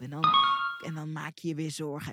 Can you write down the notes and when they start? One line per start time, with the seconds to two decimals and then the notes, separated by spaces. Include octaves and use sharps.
0.24 D#6
0.34 C#6
0.44 F6